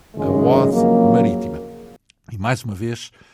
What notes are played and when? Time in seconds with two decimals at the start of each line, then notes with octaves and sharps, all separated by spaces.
0.15 G#1 F#2 C#3 G#3
0.71 F2 C#3 F#3 A#3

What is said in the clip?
a Ode Marítima. E mais uma vez,